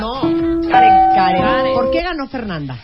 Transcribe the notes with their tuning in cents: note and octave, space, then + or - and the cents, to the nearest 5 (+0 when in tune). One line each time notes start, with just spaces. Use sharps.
E4 +15
F#5 +45
C4 +15